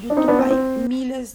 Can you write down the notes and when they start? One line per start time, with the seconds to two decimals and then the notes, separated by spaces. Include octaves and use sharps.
0.10 D4
0.17 C4 D#4
0.28 B3 D4
0.39 C4
0.50 C4